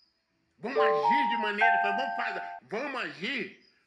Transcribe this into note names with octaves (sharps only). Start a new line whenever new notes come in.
A4 D5 G5 C6
G#5 A#5
F5 G5 A5 G6